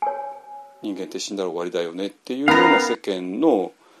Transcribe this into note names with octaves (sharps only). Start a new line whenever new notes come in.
C#5 G#5
B3 C#4 D#4 A#4 B4 F5 A#5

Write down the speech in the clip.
人間って死んだら終わりだよねっていうような世間の